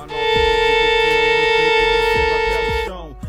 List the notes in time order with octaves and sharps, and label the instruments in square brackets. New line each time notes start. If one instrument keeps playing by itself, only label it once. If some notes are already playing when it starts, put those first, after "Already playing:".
[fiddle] A4 A#4